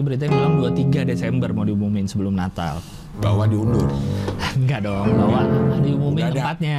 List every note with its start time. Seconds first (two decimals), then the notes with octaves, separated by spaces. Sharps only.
0.28 F2 G#4
3.16 G#2
3.63 C#2
4.04 G1
5.04 F1 C#2 G2 C3 F3 A3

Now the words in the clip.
berita yang bilang 23 Desember mau diumumin sebelum Natal. bahwa diundur. Enggak dong, bawa diumumin Udah ada, tempatnya,